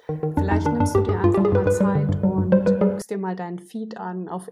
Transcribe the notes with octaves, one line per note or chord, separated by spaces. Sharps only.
D#3
D#3
F2 D4
F2 D#4
D#3 D4
G2 D4
G2 G4
G2 G#4
G2 F4
G4
G3
G#4
G2 B4
G2 B4
G3
D3
G2
G3
G2
G3 C5
G3 B4
G3 G#4